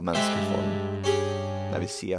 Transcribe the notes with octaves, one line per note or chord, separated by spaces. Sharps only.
G#3 G4 A4 C5 E5
G2
C#4 G4 G#4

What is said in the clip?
mänsklig form. När vi ser